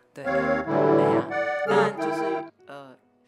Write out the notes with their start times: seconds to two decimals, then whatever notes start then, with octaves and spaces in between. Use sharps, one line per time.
0.25 D#2 C4 C#5 F5
0.67 A2 D3 E3 F#3 G3 E4
1.31 D5 F#5
1.67 C#3 F#3 G3 G#4 A4 F6
1.98 D#3 E4 G5